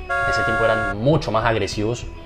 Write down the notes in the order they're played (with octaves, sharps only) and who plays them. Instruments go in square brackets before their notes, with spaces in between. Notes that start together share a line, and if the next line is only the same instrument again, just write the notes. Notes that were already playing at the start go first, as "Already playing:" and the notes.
[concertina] C#5 F5